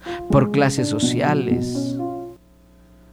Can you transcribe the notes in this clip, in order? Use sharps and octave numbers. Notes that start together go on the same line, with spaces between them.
F4
G#3
C#3
D4
B2
F#3
B2
C#4
F4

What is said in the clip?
por clases sociales.